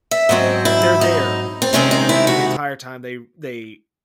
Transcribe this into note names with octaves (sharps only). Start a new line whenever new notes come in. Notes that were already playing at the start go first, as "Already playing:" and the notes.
E5
G#2 F#3 C4 D#5
E4
D#4
C4
C3 D#3 G#3 C4 C#4
D#4
E4
F#4